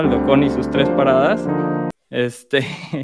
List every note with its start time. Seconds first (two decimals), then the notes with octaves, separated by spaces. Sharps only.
0.03 D2 D3 G3 C4
0.74 F3 A#3 D4 G4 C5
1.45 D3 F3 A#3 D#4